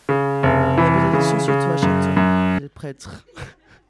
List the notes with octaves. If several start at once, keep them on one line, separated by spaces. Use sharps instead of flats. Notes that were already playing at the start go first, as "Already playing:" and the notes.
C#3
F1
E3
C#3
C#3
F#2
F#2